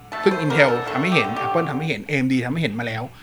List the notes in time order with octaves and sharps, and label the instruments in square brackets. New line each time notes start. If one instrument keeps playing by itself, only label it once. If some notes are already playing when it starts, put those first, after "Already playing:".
Already playing: [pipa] D3
A3 A4
C5
D3 A#4
A4
A3 A4
G4
D3
G4